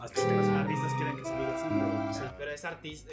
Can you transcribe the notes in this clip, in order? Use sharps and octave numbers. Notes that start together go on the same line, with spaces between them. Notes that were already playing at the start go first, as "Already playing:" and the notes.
A#2 D#3 G3 G4 G#4 B4 C5
C3 A#5 D6 D#6
E4 F5 G5 D6
G#2 C#4 E4